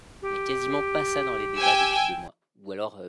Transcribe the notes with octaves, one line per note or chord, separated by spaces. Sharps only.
G4
G5 G#5 E6